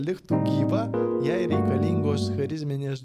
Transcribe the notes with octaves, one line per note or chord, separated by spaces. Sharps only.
A2 G3 C4 D#4
A#3 F4 G#4 A#4 B4
G2 G3 A3 A#3 F#4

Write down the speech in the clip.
liktų gyva, jai reikalingos charizminės